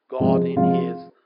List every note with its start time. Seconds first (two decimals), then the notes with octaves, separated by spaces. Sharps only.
0.20 C3 F3 G#3
0.56 C3 F3 G#3 F4